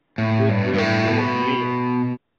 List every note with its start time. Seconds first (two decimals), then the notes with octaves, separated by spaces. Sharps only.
0.18 A2
0.49 G2
0.74 G2
0.78 A2
1.07 B2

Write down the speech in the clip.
goodwill toward men.